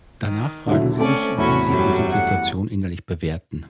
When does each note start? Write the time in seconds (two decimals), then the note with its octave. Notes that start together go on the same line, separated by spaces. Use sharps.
0.23 D#3
0.67 D#2 B2 D3 F#3 E4
0.99 A3 C4 C#4 E4 A4 D5
1.38 E2 A2 C#4 E4 F#4 B5
1.68 F#2 F#3 G3
2.11 F#5